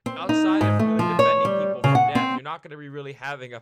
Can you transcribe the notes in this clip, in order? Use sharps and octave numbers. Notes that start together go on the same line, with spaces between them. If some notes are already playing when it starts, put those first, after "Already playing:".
C4
D#4
G#2
A3
F3
C#5
G3
C#3
F#5
C4